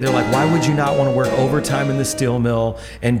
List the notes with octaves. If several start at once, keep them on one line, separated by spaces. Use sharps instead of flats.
G3 C#4 D#4 G4
G#2 B2 G3 A#5
C#5
E3 G#3 A#3
D#4 D5